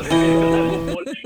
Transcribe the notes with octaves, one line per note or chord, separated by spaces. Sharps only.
E3 D#5